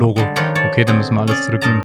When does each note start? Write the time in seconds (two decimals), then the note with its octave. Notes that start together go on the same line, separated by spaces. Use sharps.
0.16 D3 G3 G#3
0.36 D#3 F3 F4 G4 B4 C#5
0.55 C#5 D5 A5
0.87 B2 D3 C4 G#4
1.27 C#4 G#4 D5
1.61 G2 D#4 A#4 D#5 A5 A#5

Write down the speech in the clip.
Logo. Okay, dann müssen wir alles zurücknehmen.